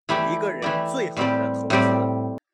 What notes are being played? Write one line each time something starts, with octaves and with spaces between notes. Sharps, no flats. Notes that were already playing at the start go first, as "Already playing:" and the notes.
E3 A3 E4 G4 D5
E3 A3 E4 G4 D5
A2 G3 C4 G4 D5
A2 G3 C4 G4 D5